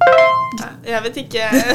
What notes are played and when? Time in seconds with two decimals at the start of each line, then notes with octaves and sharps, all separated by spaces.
0.01 F5
0.07 C5
0.12 E5
0.18 C6